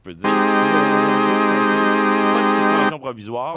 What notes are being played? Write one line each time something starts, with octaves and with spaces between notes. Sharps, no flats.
G#3 C4 D#4 G4